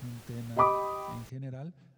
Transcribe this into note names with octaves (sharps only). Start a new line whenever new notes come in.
G4 D#5 G5 B5 D6 D#6